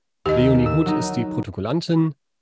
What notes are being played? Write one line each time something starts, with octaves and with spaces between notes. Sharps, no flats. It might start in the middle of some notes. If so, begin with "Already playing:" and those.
D#2 G4 D#5
E6
F#3 D#4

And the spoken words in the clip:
Leonie Huth ist die Protokollantin,